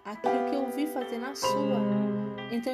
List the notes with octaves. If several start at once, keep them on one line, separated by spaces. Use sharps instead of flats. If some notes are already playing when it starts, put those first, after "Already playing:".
B3 G4 F5
C3 G#3 C5 B5 F7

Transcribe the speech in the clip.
aquilo que eu vi fazer na sua, então